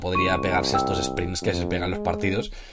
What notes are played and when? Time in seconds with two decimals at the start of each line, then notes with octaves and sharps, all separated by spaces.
0.15 C2 C#6 D#7
0.74 G5 E6
1.42 F2
1.91 G#3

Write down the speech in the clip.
podría pegarse estos sprints que se pegan los partidos,